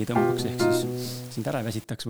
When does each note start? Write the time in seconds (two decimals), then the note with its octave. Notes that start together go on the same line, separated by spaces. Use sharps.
0.15 B2 F4 G4
0.38 B2
0.60 B2 D#4 F4
0.83 B2
1.05 B2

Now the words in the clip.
ei tõmbaks, ehk siis sind ära ei väsitaks